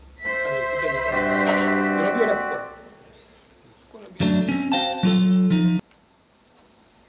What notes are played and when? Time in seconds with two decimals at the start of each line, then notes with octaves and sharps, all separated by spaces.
0.22 C5 E5 B6
1.12 G2 C4 F#4 D5
4.20 F#2 F#3 A3 D4
4.48 C4 C#4
4.72 F#4 C5 F5 G5 A5
5.03 F#3 F4 A4
5.51 F3 D#4